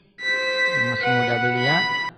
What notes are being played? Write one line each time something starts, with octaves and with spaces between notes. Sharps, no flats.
C5 B6
B4 F#5
B5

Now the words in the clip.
yang masih muda belia